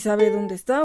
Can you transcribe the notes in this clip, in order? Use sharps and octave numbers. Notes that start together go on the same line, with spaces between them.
A4